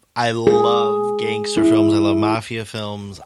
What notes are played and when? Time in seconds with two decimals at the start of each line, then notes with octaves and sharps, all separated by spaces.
0.47 G#4
1.57 E4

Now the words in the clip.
I love gangster films. I love mafia films.